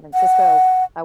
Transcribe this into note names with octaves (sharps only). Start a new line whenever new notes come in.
F#5